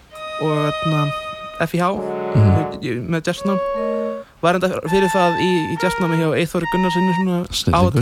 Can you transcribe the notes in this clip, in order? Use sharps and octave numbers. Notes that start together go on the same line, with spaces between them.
D#5 D#6
D3 F#3 G#3
C#5
A3 A#4 D#5
A5
A#4
A#5